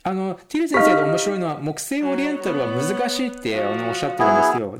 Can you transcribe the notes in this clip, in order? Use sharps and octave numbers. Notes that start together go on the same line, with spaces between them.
D#4 G4 F5 F6 B6
F#3 C#5
B3
F3 F#4 F5
F#3 B3 E4 G#4